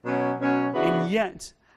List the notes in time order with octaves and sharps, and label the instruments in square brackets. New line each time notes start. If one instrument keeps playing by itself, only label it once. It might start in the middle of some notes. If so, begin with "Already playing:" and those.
[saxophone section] B2 F#3 C#4
B2 F#3 C#4
C#3 E3 B3 D4 F#4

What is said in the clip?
And yet,